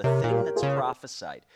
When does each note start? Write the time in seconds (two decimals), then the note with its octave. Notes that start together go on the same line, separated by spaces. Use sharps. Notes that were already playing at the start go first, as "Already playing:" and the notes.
0.04 C3 A#4 C#5
0.24 A#2
0.30 G4 A#4
0.56 F4 G#4
0.63 C#3